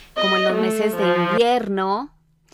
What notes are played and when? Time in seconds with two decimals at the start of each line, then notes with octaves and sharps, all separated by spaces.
0.19 D#5
0.56 A3
0.99 F3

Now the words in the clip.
Como en los meses de invierno,